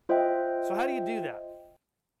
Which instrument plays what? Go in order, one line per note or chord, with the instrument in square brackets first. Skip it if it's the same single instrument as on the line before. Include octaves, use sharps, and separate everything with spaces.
[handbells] F4 C5 D#5 E5 G5